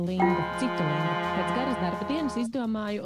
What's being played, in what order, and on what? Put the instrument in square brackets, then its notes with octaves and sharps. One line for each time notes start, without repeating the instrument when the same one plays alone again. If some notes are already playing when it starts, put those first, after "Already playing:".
[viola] F3 [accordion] G#3 [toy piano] F4 G5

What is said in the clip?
Linda, cita Linda. Pēc garas darba dienas izdomāju,